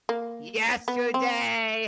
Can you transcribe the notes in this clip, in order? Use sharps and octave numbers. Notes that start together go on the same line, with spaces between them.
A#3
B3
C4